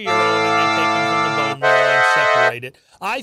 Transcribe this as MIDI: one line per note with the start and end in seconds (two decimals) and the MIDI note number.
0.07 1.52 45
0.07 1.52 69
0.07 1.52 77
0.07 1.52 86
0.07 1.52 88
1.63 2.48 69
1.63 2.48 72
1.63 2.48 75
1.63 2.48 76
1.63 2.48 78